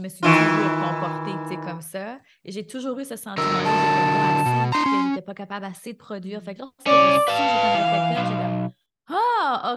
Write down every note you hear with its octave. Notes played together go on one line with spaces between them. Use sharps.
D#3 E3 F4
D3 F#3 A#4 E6
A5
B2
D4 A#5 C6
C#4
C2 C#4 D5
B4 F5 A5
E3
B1